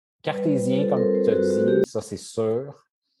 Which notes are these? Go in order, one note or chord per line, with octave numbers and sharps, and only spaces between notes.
G3 B4
C5
G3
F4
A4
C4 A#4
C5
G3
F#4
G3
F#4
A3 G4